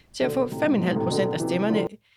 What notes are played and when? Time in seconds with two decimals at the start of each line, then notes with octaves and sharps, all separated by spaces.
0.21 B2 D3
0.52 A2 C3
0.66 G#2 B2
0.81 G#2 B2
0.95 A2 C3
1.11 B2 D3
1.40 C3 E3
1.69 D3 F3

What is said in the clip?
til at få 5,5 procent af stemmerne